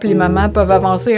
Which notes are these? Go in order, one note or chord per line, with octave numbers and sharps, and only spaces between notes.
D#3 E4 G#4
E2
D#2
D#2
B2 G4 A#4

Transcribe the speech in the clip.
et les mamans peuvent avancer